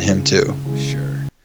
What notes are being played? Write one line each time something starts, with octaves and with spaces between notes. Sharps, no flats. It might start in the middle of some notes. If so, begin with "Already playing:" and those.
Already playing: C#3 E3 G#3
C#3 E3 G#3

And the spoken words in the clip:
him too. sure